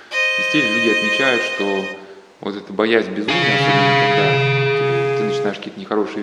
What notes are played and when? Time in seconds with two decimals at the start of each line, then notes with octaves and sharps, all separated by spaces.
0.11 C5 D#5
3.29 G#4 F5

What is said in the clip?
Действительно, люди отмечают, что вот эта боязнь безумия, особенно когда вот, э, ты начинаешь какие-то нехорошие